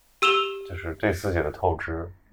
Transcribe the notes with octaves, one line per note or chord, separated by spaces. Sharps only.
G4 E6 E7 F7 G7